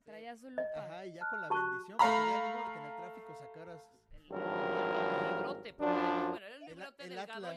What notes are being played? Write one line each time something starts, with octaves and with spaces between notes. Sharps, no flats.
D#5
A5 F6 F#6
F#4 G4 A5 C#6 F#6
A3 F5 A#5 B5
G#1 G2 F3 F#3 A#4
F#2 F3 D4